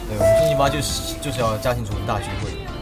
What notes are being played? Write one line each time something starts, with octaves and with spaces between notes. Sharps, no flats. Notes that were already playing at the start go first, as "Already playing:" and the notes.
E5